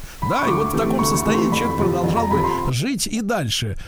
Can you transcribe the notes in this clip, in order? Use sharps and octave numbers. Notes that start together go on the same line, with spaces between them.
B5
C6
C#6
D2 D6
C3 E3 A3
D2 C#6
C#6
C3 E3 A3
C6
F2 B5
C3 F3
F2
A#5
C3 F3 B5
C6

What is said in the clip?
да, и вот в таком состоянии человек продолжал бы жить и дальше.